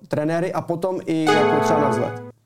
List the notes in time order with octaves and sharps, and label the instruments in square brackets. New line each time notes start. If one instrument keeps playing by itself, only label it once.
[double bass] A2 B3 [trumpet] A3 [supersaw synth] G#4 F#5